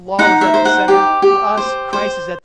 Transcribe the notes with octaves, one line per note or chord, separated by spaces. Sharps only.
D#4 F#5
E5
C5
F#5
G4 G5
G4
C5
C5